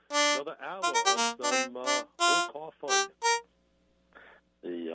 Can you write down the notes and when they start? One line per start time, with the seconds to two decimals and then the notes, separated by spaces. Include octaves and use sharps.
0.13 D4
0.83 F4
0.95 A#4
1.06 G4
1.18 A#3
1.43 D4
1.51 C4
1.86 D4
2.21 F4
2.90 G4
3.24 A#4